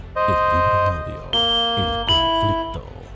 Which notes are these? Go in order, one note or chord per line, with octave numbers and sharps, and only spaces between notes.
C5 D#5
A#3 G7
E4 F#7